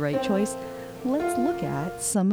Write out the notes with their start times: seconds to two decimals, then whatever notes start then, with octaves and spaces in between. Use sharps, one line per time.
0.13 A#2 C4
0.40 F3 A3
0.67 A#2
0.94 F#3 A3 D4
1.20 F#2 F4
1.47 C#3 F#3 A#3
1.74 A#2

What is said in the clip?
right choice, let's look at some